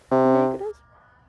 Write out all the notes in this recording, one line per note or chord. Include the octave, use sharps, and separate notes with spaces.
C3